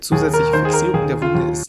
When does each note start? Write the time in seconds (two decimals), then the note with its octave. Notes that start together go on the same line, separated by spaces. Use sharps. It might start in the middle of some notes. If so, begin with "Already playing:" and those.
0.12 D#2 G#4
0.33 A#4
0.53 D#3 C5
0.65 G#4
0.73 A#4
0.94 D#2 G#4
1.22 F4
1.35 D#2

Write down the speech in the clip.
zusätzliche Fixierung der Wunde ist